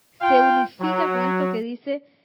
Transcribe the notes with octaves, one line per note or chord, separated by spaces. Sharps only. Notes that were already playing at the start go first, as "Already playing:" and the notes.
F4 F5 G5
F#3